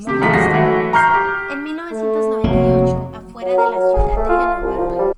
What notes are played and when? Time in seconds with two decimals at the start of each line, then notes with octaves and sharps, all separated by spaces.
0.07 C3 G4
0.21 D#2 G#2 F3 G#3 A3 B6
0.34 D#1 G#3 F#4 A#6 C7
0.53 E3 F#3 A3 E4 F#4
0.93 A#5 C#6 F6 G6 C7
1.14 G4
1.91 A3
2.44 F1 F#3 A#3
3.42 F#3
3.58 A#4
3.75 F#3
3.94 G#4
4.17 A3
4.29 F4
4.62 C2
4.78 F3
4.99 G3